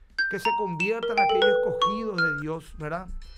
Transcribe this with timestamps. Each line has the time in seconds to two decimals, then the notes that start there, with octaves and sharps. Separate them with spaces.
0.19 G6
0.45 A#5
0.80 E7
1.03 A#4
1.18 G5
1.29 A4
1.42 B4
1.82 C#6
2.18 F6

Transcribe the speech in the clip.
que se conviertan aquellos escogidos de Dios, ¿verdad?